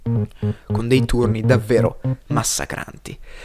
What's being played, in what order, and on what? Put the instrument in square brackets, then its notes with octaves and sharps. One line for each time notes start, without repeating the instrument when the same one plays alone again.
[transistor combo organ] A#2
G#2
G#2
G#2
A#2
G#2
A#2
G#2
A#2
C3
D3